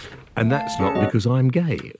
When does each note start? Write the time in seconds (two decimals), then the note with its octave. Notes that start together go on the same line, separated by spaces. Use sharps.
0.37 A3
0.50 F5 A5
0.80 C#4 D4 G#4 A4 C#7
0.95 F#3 B3 F#4 D#5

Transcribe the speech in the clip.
and that's not because I'm gay.